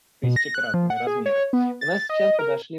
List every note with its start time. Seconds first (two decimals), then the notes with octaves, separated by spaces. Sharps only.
0.23 B2
0.36 A#6
0.55 F#6
0.74 F3
0.90 F#5
1.07 G#4
1.26 C#5
1.53 B3
1.81 A6
2.10 D#5
2.39 A#4